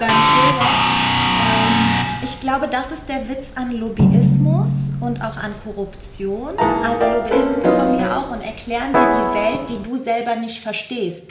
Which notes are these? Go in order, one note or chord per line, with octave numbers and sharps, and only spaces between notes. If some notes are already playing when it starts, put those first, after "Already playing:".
D3 F3
F#2 B2
C#3 F#3 G3 A3
G#2 E3 A#3 E5 A5 A#5
A#4 D5 E5 F5 G5
A#3 C4 C#4 A4 B4 C5
E3 F#3 B3 D#4 F4
F#3
B3 E4 G#4 C#5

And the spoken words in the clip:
Sein Pulver. Ähm, ich glaube, das ist der Witz an Lobbyismus und auch an Korruption. Also Lobbyisten kommen ja auch und erklären dir die Welt, die du selber nicht verstehst.